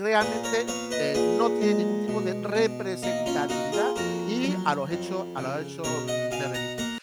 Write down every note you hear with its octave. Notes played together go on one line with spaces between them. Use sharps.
A#2 G#4 B4
A#4 C#5
B3 C#5 F5
B4 D#5
A#2 G#4 B4
G#3
B2
B2
A#3 D#4
C#4 F4
A#3 D#4 F#4
F4 G#4
F2 F#4 A#4
F#3
F2
C#3
B2 A#4 C#5
D#5 F#5
B2 F5 G#5
F#5 A#5
A#3 F#5 A#5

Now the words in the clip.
realmente eh, no tiene ningún tipo de representatividad y a los hechos, a los hechos me remito.